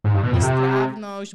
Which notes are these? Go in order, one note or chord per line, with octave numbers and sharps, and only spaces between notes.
G#2
G2
B2
F2
C3